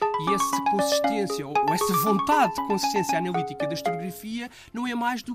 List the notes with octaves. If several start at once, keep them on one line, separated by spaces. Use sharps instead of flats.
G#4 A5
B5
C#4 D6
C#6
C#4 B5
G#5
C#4 D5
D5
C#4 F5
G#4
G#4 G#5
A5
G#4 C#6
D6
C#4 D6
C#6
G#4 B5
A5
C#4 B5
A5
C#4 G#5
A5
C#4 G#5
G#4 F#5
C#4 D5
G#4 F5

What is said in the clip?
e essa consistência, ou essa vontade de consistência analítica da historiografia, não é mais do